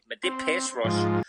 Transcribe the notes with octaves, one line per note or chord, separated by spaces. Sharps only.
C4
G#2 F3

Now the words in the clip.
Men det pass rush,